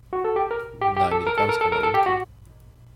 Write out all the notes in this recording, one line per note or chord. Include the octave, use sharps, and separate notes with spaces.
F#4
A4
G4
A#4
G4
G4
A4
A#4
A4
A#4
A4
A#4
A4
G4
F#4